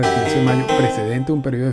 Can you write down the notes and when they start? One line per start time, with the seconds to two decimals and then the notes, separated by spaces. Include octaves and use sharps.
0.03 F#2 E4 G4
0.26 D#3
0.47 A3
0.69 D#3 C4